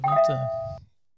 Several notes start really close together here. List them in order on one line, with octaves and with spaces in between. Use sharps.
G5 D#6 F5 E5